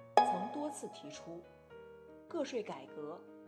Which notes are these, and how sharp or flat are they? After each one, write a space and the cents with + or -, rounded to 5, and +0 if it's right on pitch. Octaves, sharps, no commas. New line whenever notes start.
B3 +15 G#5 +0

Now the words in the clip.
曾多次提出，个税改革。